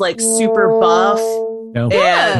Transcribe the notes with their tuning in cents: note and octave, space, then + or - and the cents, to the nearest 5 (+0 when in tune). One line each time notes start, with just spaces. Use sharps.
A3 +35